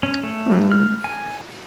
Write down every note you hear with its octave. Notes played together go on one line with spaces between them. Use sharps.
C#4
A3
F6
G#5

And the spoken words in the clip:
um,